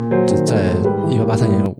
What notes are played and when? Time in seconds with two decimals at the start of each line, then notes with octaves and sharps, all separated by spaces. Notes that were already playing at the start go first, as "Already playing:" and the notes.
Already playing: A#2
0.11 F#3 C5
0.30 D#3
0.48 A3
0.67 G#2
0.85 G3 B4
1.04 E3
1.22 A#3
1.41 A2